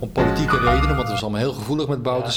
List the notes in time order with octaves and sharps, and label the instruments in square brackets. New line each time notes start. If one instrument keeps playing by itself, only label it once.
[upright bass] G1 [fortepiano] F3 G#3 F#4 [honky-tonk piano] C#4
[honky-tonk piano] D6 D#6 F#6
[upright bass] C2 D3 [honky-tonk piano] F5
[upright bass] A#2